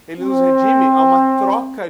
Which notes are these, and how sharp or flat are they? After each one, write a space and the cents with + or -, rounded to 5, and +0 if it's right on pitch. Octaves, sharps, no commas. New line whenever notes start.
C4 +20